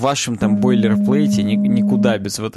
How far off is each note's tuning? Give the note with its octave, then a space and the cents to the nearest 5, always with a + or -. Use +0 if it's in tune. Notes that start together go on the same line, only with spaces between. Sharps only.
G#3 -30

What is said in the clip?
вашем там бойлерплейте ни, никуда без вот